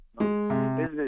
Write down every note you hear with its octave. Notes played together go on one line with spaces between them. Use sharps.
G#3
C3